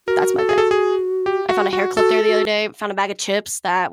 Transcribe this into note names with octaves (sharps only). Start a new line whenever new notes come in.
F#4 A#4
A4
G#4
A4
G#4
G4
F#4
F#4
F#4 A4
F#4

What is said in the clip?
That's my bed. I found a hair clip there the other day, found a bag of chips that